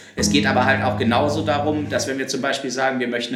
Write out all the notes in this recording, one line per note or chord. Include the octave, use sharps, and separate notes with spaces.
E2 G#2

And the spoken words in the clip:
Es geht aber halt auch genauso darum, dass wenn wir zum Beispiel sagen, wir möchten